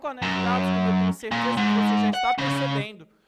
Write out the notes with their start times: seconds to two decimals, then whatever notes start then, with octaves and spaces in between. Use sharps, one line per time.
0.22 F#2
1.32 A#2
1.57 G#2
2.14 F#5
2.38 C#3